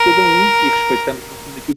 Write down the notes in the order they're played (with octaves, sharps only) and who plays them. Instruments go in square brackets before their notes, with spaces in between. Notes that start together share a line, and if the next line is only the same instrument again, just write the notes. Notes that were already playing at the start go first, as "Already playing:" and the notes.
Already playing: [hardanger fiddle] A#4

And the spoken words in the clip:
cada um e respeitamos, no fundo, aquilo